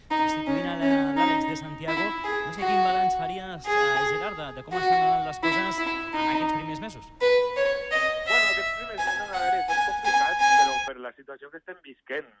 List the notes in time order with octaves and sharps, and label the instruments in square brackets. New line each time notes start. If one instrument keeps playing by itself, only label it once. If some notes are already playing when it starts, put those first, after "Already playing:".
[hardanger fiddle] D#4
C#4
C#4
D#4
E4
G#4
F#4
G#4
F#4
E4
E4
D#4
B4
C#5
D#5
E5
G#5
F#5
G#5
G#5
G#5